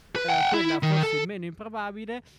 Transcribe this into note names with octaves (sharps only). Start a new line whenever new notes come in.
B4
F#5 G5
E4
D#3
A4